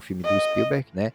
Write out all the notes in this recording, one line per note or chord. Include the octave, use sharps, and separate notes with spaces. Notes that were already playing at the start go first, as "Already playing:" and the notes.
D#5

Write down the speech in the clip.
filme do Spielberg, né?